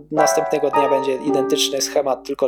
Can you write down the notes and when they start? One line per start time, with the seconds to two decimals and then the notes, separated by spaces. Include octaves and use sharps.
0.17 C#5 E5 F#5 G5 B5
0.73 A4 D5 G#5 A#5 D#6
1.27 C#4 G4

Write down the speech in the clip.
następnego dnia będzie identyczny schemat, tylko